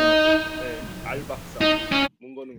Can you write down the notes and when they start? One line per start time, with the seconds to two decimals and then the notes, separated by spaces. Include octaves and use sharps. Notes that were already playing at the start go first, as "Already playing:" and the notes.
Already playing: D#4
1.61 D#4
1.92 C#4